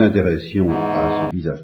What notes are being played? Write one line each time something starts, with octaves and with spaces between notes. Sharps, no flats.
E2 G#2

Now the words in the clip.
intéressions à ce visage